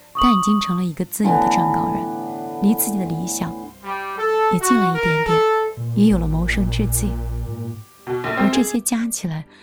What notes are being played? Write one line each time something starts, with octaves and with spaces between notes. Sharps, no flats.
C#6 D#6 F#7
A2 D3 E3 B3
G3
A4
F#4
A#4
A4
A#2
A1
A#1
G#2
B2
A#1
C4
G#4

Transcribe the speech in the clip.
但已经成了一个自由的撰稿人。离自己的理想也近了一点点，也有了谋生之计。而这些加起来，